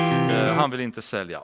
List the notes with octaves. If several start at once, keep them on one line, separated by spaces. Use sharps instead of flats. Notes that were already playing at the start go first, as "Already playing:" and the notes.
Already playing: E3 F4 G4
C3
E3
E3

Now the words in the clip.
Eh, han vill inte sälja.